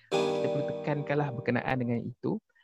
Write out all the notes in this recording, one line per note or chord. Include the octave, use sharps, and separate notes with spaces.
G2 D#3 G3 B3 D4 G#5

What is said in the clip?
uh, kita perlu tekankanlah berkenaan dengan itu